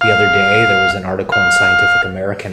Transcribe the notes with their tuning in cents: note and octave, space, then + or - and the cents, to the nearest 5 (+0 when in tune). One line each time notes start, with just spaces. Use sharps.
F5 +10
F5 +20